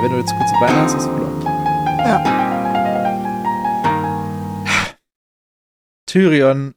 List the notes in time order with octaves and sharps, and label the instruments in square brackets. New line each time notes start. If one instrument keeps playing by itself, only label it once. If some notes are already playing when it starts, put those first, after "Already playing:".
Already playing: [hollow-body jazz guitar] G#2 F3 [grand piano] A#5
[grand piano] G#5
G#5
A#5
[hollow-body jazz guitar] D#2 D3 F3 C4 D#4
[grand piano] G#5
G#5
G5
F5
G5
[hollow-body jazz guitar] A#2 G3 C4 D#4 [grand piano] G#5
[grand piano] G5
F5
G#5
F5
D#5
F5
G5
G#5
A#5
G#5
[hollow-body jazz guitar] G2 D#3 A#3 [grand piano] A#5
[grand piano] G#5